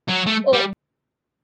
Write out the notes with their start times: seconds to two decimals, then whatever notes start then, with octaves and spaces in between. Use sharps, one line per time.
0.09 F#3
0.27 A3
0.53 G3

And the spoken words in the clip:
哦，